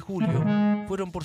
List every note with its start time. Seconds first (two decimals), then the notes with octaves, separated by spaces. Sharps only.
0.20 A3
0.26 E3
0.32 A#2
0.38 D#3
0.44 G#3